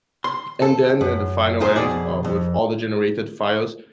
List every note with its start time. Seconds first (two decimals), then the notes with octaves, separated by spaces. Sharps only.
0.24 C6
0.62 A4
1.01 F#2
1.60 D#4 F4 G#4 C5
1.76 F2 B2 G#4 D5
2.24 F2